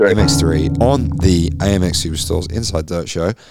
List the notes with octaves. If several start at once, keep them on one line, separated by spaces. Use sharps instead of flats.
D#1 E2 D3 C#4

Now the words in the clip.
MX3 on the AMX Superstores Inside Dirt Show.